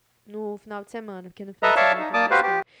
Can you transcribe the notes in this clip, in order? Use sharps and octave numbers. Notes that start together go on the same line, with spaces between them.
A4 B4 D#5 E5 A#5
C#5 D5 E5 F5 A5
D#4
A#3 D5 A5 D6 D#6
F#4 G4 B4 C5 F5
G4